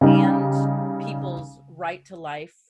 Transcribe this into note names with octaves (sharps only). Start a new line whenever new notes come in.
C#3 G3 D#4